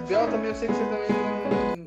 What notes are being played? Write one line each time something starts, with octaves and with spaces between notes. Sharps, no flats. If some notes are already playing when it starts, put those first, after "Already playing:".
Already playing: B3
E4
D#4
A3 C#4
G#3 B3
G#3 B3
C#4
G#3 B3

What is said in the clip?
Bel também eu sei que você também não. Não,